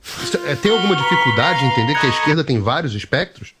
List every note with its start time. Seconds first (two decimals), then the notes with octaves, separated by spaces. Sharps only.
0.19 F4
0.66 F#4 B4 C#6 F6 G7
1.00 B4 A#5 B6
1.39 B4 F5 A#6 F7
1.94 A4 D#5 B5 C#6 F#6 G#6 C#7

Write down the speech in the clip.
É, Tem alguma dificuldade em entender que a esquerda tem vários espectros?